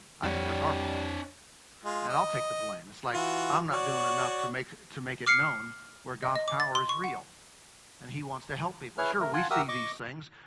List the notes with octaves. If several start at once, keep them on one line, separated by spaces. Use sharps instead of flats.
F2 G3 D4 C#5 F#5
G#3 F4
D#5
E3 F4 F#4
F#4 C#5 D5
D6 F6 C7 C#7
D#5
D#5
D6
A6
C6
C#6
F#5
E4 G#4 B4 C#5 F6
A3 A#4
F4 F#5 G#5 A5 C6
F#4 G4 A#4 E5 D#6 E6
D#5 C#6 D6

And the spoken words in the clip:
I think that's our fault and I'll take the blame. It's like I'm not doing enough to make to make it known where God's power is real, and He wants to help people. Sure, we see these things,